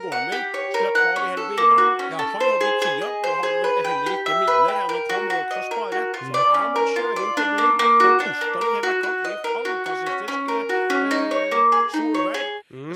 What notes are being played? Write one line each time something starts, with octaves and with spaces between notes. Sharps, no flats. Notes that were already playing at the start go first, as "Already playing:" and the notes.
Already playing: A#4
F#5
G4
C#5
A#4
F#5
C#4
A4
A#3
F#4
C#4
A4
C5
G#4
G#4
D#5
C5
G#4
B4
G5
G4
E5
B4
G5
A#4
F#4
F#4
D#5
A#4
F#4
F4
D5
C#4
A#4
F4
D5
D4
A#3
A#3
F#4
D4
A#3
A#4
F#4
F#4
D#5
A#4
F#4
F#4
C#4
C#4
A#4
F#4
C#4
D#4
C#5
A#3
G#4
D#4
C#5
G#4